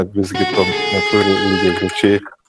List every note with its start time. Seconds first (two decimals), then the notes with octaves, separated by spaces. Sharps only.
0.35 F#4
0.54 A4
0.72 G#4